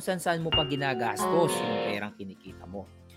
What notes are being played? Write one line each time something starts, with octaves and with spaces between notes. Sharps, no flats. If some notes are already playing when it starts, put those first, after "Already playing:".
F#4 F7
F#4 F#5
F#3 G#3 F#4
B3 F4 A#4 C5 D5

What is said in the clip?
saan saan mo pa ginagastos yung perang kinikita mo.